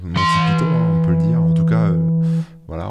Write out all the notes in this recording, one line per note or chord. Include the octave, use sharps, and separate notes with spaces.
E3 C6